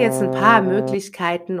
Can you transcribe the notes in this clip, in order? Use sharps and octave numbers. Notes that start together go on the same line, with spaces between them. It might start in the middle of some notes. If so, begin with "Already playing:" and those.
Already playing: C3
C3